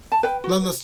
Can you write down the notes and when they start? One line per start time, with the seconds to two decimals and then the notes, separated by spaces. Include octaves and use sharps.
0.12 A5
0.23 B4 G5
0.44 F#4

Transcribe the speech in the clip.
Dla nas